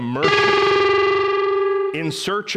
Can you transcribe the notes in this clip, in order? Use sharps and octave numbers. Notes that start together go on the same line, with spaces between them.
G4 G#4